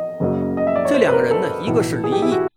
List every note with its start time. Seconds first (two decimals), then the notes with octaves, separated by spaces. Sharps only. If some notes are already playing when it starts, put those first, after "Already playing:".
Already playing: D#5
0.20 F#1 F#2 C#3 F#3 A#3
0.57 D#5
0.67 E5
0.75 D5
0.85 C#5
0.94 C5
1.08 B4
1.12 A#4
1.31 A4
1.67 B1 A2 E3
2.04 G#4
2.12 G4
2.22 E4
2.32 F#4